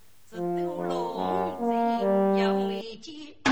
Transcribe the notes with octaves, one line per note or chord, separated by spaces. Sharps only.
F3
F2
F#2
A#3
G3